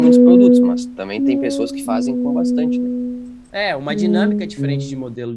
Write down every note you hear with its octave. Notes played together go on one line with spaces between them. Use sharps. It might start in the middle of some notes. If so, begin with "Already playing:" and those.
Already playing: B3
C#4
B3
G#3
C#3